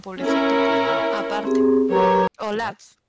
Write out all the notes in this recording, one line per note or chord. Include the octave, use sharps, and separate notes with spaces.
C#4 E4 A#4
C4 G4 G#4
F#3 G4 A#4 B4 C#5 A#5